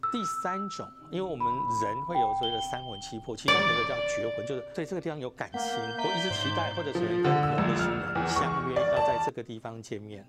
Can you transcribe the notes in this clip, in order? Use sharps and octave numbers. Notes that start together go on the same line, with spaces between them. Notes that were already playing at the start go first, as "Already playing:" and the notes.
E6
B5
G5
G7
D5
A#3 F#5 G6
D5 E5 A#5 G6 B6
G#2 C5
F3
D3
E6
A#1
F6
E2
C#6
D5
A5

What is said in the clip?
第三种，因为我们人会有所谓的三魂七魄，其中有个叫绝魂，就是对这个地方有感情，我一直期待，或者可能跟某个情人相约要在这个地方见面。